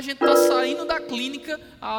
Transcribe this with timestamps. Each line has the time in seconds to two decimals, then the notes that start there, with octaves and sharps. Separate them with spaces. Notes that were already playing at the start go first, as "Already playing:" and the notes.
0.21 D4 F4 A#4 B4 D5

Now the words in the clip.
gente está saindo da clínica, a